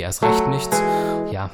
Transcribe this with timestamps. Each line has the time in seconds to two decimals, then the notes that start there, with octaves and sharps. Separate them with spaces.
0.23 F#3 A3
0.72 E3 G#3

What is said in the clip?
erst recht nichts. Ja,